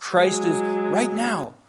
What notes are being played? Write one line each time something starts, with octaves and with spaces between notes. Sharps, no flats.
F#3 G#3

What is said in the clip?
Christ is right now,